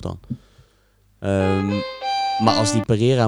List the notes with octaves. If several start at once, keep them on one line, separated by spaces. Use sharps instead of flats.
G#4
C5
G5
D4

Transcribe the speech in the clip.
dan. Ehm, Maar als die Pereira